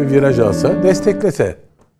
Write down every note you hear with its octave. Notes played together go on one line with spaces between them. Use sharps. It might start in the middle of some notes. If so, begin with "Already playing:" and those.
Already playing: A#3 D4 D#4
E2 C#4
D4
G3 D4
D4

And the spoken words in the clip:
bir viraj alsa, desteklese.